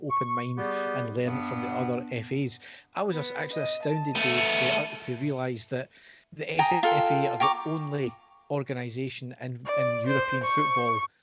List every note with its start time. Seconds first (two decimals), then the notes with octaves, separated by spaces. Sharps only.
0.10 C#6
0.57 G3 B3 G4 G#4
1.26 G2 B3
3.11 B3
3.53 D#5
3.83 A5
4.16 A3 B3 C#7 D#7
6.59 G5 G#5 A#5 D#6
6.83 F4 A4 G5
7.40 G5 A#5 C#6 D6
9.66 D5
10.07 C5
10.44 C#6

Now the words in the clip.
open mind and learn from the other FAs. I was actually astounded, Dave, to uh, to realise that the SFA are the only organisation in in European football